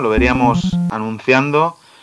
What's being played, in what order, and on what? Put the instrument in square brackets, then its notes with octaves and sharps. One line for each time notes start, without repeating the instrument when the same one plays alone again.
[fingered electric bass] C#2 C4
C4
C3
F3
F#3
F3